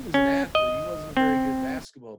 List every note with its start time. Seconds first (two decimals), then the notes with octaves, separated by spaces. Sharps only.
0.14 C#4
0.55 D#5
1.17 C4